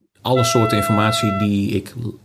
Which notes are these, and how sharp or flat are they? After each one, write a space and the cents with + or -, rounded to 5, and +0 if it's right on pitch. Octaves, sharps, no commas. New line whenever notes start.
E5 +30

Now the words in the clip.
alle soorten informatie die ik